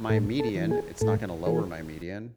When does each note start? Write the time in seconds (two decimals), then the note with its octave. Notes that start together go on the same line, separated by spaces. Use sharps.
0.09 A2 A4
0.40 A4
0.55 E3
0.71 G#4
1.01 A2 A4
1.46 E3 G#4